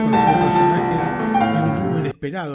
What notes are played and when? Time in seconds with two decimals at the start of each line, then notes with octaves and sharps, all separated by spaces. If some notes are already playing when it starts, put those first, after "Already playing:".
Already playing: A3
0.13 C2 A5
0.27 G5
0.34 F3
0.41 A5
0.55 F3 A5
0.77 C2
0.98 E2
1.19 A3
1.34 G5
1.40 A2 F5
1.61 A2
1.83 C3